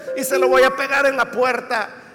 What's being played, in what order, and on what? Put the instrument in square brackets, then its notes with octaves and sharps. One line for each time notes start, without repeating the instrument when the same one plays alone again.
[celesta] C5
F#4
C#6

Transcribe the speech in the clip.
y se lo voy a pegar en la puerta